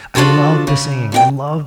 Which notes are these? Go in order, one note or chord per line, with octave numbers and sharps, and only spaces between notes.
F3 D4 F4 F#4 A4
C#3
F2 F#4 G5